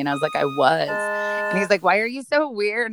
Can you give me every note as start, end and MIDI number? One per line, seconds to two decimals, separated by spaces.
0.11 0.64 87
0.88 1.64 56
0.88 1.64 81